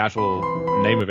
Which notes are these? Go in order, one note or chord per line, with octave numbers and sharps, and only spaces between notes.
C4 B5
E3
C6
E3
B5
C4